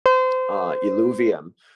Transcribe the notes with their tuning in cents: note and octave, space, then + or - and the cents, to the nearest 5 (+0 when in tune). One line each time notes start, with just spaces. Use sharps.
C5 -30